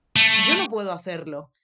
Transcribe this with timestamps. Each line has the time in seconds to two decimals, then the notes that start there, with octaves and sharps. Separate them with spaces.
0.16 A3